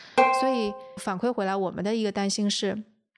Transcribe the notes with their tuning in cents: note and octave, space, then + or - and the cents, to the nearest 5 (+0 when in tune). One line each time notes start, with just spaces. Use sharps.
C5 +0 G5 +0